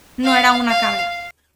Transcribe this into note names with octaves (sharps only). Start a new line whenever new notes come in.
F5
F5